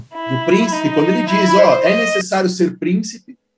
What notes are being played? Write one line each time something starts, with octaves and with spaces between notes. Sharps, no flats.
E4
D#4
E4
C5
D#5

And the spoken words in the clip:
do príncipe, quando ele diz, ó, é necessário ser príncipe